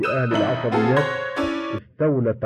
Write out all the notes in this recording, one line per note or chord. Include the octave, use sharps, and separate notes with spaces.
D#6 E6 F#6 G6 D#7 E7
A1 F2 D#3 D#4 E5 F#7
B3 C4 F4 F#4 G#4 A4
C5 C#5 F#6 G#6 A#6
C#4 D4 E4 D5